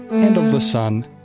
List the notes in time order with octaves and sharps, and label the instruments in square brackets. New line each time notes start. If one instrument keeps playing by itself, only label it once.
[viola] A3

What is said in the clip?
and of the Son,